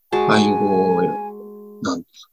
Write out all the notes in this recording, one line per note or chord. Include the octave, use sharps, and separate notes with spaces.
G#3 F#4 G#5 A5